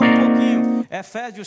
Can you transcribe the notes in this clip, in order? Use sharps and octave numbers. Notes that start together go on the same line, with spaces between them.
A#3 C4 D#4 F#4 A#4 D5